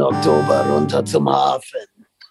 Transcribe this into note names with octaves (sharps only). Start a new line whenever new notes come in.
G#2 D3 F#3 G4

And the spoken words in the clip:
Oktober runter zum Hafen.